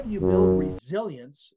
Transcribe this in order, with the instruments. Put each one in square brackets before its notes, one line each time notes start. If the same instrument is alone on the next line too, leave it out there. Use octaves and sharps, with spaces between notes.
[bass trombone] F#2